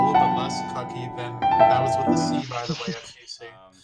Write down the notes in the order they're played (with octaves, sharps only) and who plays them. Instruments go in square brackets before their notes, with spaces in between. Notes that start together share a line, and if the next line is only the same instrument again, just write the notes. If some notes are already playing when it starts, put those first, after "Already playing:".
Already playing: [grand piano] D3 F#3 B3 G5 B5
F#5 A5
G5
A5
E5 G5
E3 B3 D4